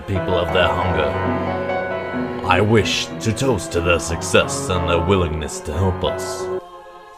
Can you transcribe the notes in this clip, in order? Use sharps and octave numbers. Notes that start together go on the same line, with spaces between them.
E3 B4 E5
B4 E5
F#2 C#5 F#5
B4 E5
F#2 C#5 F#5
B4 E5
F#2
B3 E4
F#3 C#5 F#5
C#5 F#5
F#3
B4 E5
E2
B2
E2
E3
E3
E3
F#2
C#3
C#3 A4 C#5
F#3
F#3
F#2
F#3 B4 E5
F#3